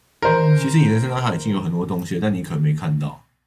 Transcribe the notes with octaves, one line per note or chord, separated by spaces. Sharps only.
A#4 C5